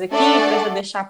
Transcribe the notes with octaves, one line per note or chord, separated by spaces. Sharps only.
A3 D4 A4 D5 F#5